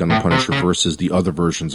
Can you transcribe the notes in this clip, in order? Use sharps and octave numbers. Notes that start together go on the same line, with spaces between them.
A2
C3
C#3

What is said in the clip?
on the Punisher versus the other versions